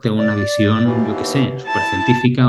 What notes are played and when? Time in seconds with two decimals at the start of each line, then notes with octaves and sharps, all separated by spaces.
0.19 D5
0.84 D#2 B2 E3
1.68 E4 A5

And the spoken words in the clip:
tengo una visión, yo qué sé, súper científica